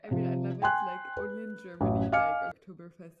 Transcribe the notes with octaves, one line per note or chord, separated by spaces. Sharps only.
C3 F3
G5 G#5 C6 F#6
B4
A1 F#2
D#5 F5 G#5 D6 F6 C#7